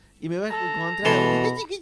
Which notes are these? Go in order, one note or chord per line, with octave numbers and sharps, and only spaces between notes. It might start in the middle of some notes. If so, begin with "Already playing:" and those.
A4 A#5
B2 E3 A4 B5 C6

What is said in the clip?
y me va a encontrar "Ay, chiqui,